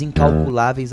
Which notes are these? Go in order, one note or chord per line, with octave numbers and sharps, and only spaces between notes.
D#2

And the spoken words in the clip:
incalculáveis